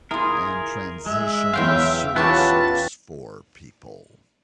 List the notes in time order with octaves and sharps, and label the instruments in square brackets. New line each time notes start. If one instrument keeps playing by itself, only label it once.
[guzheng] E4 F4 [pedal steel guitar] G#4 A#4
[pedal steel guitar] G#3 [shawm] E5
[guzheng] E2 F#3 C6 [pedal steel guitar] F5 G5
[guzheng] E3 C#4 G4 [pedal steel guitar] F4 B4 F#5 [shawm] A5